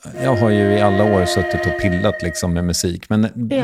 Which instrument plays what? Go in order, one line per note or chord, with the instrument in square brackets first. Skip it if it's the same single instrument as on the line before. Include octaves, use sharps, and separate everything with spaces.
[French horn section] F4 [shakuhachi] D#5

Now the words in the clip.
jag har ju i alla år suttit och pillat liksom med musik, men, Ja.